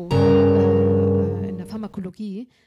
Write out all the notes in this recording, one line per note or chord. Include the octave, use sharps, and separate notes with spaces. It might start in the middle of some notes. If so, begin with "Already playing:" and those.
G2 C#3 A#4 A#5